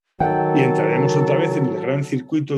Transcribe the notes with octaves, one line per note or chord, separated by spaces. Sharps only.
D#3 F#3 A4 F#5 G5